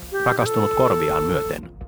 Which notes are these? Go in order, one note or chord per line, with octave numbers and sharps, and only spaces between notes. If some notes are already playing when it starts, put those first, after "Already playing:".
G4
G4
A4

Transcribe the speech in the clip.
rakastunut korviaan myöten